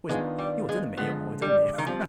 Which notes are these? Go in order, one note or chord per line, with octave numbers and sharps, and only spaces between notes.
D#3 G#3 B3 D4 F4
G3
G#3
D3 F3 G#3 B3
G3
D#3
F3 G3 C4 F4